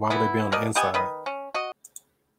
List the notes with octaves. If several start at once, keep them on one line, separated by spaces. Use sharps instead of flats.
E3 B3 E4
B2 A#4 D5 D#5
B3 G4 D#5 G#5
D#3 B4 D#5
C#4
F#4 D#5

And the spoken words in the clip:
why would they be on the inside?